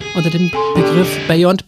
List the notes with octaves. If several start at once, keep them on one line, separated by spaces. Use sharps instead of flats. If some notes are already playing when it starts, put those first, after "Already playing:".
G#4
C#3 A4 G#5 C6
B2 D4 G4
D3 G#3